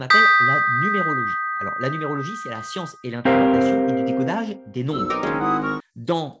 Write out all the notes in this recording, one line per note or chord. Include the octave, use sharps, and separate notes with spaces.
D#6 G6 B6
C4 G4 A#4 C5 F5
B1 E6
C4 D#4 A#4 D6
F#1 D#3 G#3 C#4 F5
G#1 E4 F#5 D#6
A#4 C#6